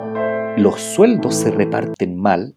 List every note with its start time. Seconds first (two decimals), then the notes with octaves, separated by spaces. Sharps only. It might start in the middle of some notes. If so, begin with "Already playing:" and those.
Already playing: A2 A3 D5 G5
0.15 C5 E5
1.19 A2 E3 A3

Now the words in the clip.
los sueldos se reparten mal.